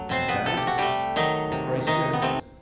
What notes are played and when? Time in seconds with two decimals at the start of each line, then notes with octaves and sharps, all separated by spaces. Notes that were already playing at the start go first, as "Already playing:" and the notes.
Already playing: F#3 A3
0.09 B2 C4 C5
0.28 B3 B4
0.46 C3 A4
0.57 G4
0.67 F#4
0.78 G3 A3 G4
1.16 D#3 F#3 D#4
1.52 C3
1.87 C3 D#3 D#4
2.13 B3
2.22 C3 A3 C4